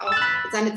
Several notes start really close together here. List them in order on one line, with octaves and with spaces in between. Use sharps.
E6 A6 F#6 B5